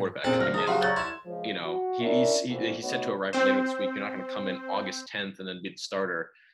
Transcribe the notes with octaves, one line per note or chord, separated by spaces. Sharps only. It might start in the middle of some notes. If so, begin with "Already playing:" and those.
A#2 C4 E4 G#4 A4 C5 G5 A5
D2 F6 A#6
G#2 E4 A5 D#6
C#3 F#3 G4 E5 F#5 C6
C#5 D5 A#5 C#6 E6 F#6 A6 G7
E4 C6 G#6 E7
C#2 F3
F#4
C#4 D4 E4 A#4 D5 E5
A#2 E3 A#3 C4 F#4 A4
A3 B3 D#4 F#4 B4 C#5
C4 C5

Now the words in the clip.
quarterback coming in you know, he, he's he, he's set to arrive later this week. You're not going to come in August 10th and then be the starter